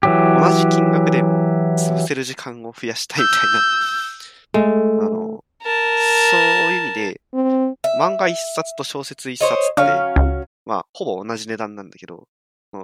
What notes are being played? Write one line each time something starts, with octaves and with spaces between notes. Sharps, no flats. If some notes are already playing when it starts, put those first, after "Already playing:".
E3 F#3 G4
E6 G6
G#3 A3
A#4 A5
C4
E5
C5 C#5 D#5
D3 F#3 C#4 F5
C#2